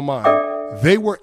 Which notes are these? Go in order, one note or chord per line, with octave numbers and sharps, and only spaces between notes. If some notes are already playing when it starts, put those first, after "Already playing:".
D4 A4 D5 E5 G5 D6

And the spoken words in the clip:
mind, they were